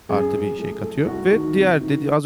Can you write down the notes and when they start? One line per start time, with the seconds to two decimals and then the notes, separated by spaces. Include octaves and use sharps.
0.09 F#2 G#4
0.34 F#2
0.59 A3
0.82 A3
1.06 C2 F#4
1.31 D#3
1.55 C3
1.80 D#3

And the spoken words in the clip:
artı bir şey katıyor. Ve diğer dedi az